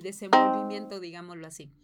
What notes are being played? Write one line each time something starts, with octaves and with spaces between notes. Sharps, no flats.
C4 D#4